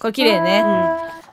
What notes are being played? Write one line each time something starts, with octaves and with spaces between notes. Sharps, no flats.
D4
E4